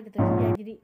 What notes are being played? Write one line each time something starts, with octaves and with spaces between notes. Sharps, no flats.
A#1 G#2 F3 C#5 D#5